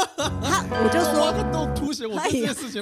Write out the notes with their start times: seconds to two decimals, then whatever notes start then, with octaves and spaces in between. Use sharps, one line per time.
0.21 C#2 F#2
0.71 A3 B3 G6
1.31 C#2